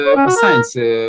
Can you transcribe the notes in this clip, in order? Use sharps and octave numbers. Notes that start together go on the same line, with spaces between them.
C#5
C#4
F#4
A#4